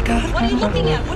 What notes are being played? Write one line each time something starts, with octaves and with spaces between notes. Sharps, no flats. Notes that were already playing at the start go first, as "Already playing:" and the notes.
A#3
A#3
B3
G#3
E3
D#3